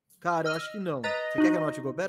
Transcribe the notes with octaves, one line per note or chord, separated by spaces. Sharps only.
D#5 E6 F6
B4 D#5 A#5 A6
D#4 F#4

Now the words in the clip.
Cara, eu acho que não. Você quer que anote o Gobert?